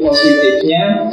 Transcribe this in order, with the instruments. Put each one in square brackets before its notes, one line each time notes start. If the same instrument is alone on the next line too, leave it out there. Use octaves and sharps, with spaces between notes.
[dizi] D5